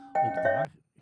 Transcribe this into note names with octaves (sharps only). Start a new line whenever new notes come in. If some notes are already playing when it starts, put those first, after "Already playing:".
Already playing: C#4
D#5 G5
C#4
D#5
C#5 E5